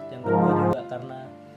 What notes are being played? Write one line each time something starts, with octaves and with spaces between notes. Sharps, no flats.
G#2 F3 A#4